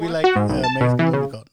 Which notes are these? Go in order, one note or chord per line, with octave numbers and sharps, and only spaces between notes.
F#4
G#2
B1
A5
B2
E3
C#3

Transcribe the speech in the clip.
be like a Mexican movie called